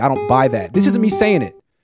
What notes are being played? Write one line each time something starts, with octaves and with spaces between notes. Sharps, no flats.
G#4
G3
G4